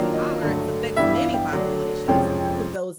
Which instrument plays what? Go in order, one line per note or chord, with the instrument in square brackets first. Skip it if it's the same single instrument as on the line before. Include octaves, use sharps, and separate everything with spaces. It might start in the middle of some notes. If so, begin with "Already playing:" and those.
Already playing: [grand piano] D#3 F#3 A#3 D4 F4
D#5
G2 D3 F#3 A3
G2 E3 G3 B3 E5
F5
G5
D3 F#3 A3 D4
F2 C3 F3 G#3 C#4 G5